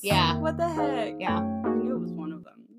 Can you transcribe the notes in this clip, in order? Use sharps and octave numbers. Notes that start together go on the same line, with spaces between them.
F2 D#3 A#3 E5 G5
D#4 G#4 C5 F5
F#2 A3 C#5 G5
A#3 D#4 F#4 G#4
F3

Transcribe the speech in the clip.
Yeah. What the heck? Yeah. I knew it was one of them.